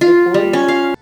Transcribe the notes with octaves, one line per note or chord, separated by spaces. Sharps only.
F4
G3
C#4
F5